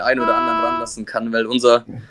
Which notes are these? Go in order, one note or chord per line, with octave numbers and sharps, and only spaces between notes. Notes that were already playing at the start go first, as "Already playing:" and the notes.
E4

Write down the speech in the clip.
einen oder anderen ranlassen kann, weil unser